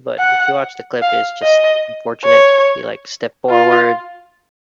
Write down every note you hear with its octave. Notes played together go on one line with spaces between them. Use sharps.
F#5
F5
D#5
C#5
F4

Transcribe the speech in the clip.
But if you watch the clip, it's just unfortunate. He like stepped forward,